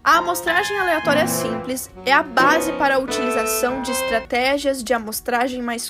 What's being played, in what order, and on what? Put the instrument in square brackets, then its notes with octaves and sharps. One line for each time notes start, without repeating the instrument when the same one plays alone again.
[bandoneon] F3 [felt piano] A#5
[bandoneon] G#5 C6 [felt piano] A6
[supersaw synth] A#2 E3 C4
[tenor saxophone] F#3
F#3
[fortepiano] F3 B3 D#4 [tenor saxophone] C#4
[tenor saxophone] A3 [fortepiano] B3
[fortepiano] F2
[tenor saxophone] C5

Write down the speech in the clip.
A amostragem aleatória simples é a base para a utilização de estratégias de amostragem mais